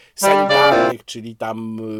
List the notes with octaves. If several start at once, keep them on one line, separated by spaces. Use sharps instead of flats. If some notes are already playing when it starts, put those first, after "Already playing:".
G3
C#3 D5
A#2 C4 D4 E4 F4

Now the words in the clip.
sanitarnych, czyli tam